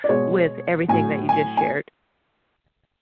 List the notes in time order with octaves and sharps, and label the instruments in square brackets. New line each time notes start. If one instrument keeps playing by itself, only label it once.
[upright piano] D5
B2 G#3 C#5
A2 F#3 G#5
G#5
G#5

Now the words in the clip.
with everything that you just shared.